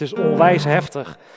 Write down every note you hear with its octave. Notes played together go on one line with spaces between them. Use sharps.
G3 A#3
D3
D2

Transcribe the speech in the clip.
is onwijs heftig